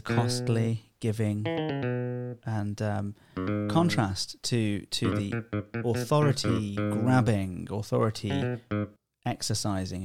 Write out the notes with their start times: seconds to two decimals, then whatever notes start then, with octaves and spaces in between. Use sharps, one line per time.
0.09 A#2
0.17 B2
1.46 E3
1.57 D#3
1.69 C#3
1.83 B2
3.37 F#2
3.47 G#2
5.05 F#2
5.12 G#2
5.32 A#2
5.53 G#2
5.74 A#2
5.94 B2
6.22 A#2
6.44 G#2
6.49 F#2
6.77 G#2
8.30 C#3
8.42 B2
8.71 G#2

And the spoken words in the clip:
costly giving, and um, contrast to to the authority grabbing, authority exercising